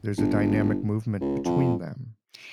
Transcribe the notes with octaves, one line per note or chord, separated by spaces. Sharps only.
G1
C#2
F2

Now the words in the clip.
There's a dynamic movement between them.